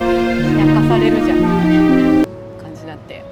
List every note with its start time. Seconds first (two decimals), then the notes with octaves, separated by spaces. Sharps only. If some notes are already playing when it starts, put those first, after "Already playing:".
Already playing: A#3 F4 C5
0.15 A#3
0.38 D3 D#4
0.64 D3
0.89 F4
1.13 A#3
1.39 F3 G4
1.63 D#4
1.89 C4